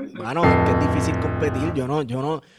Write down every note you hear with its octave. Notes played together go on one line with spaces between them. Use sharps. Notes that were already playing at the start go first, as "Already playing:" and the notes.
D1 F2 A4 C7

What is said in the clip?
bueno, es que es difícil competir, yo no, yo no,